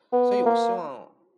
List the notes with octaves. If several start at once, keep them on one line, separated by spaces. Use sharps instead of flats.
B3
A#3